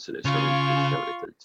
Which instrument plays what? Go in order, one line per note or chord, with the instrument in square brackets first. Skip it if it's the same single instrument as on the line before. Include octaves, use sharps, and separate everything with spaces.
[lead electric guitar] C#3 [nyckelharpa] F4 C#6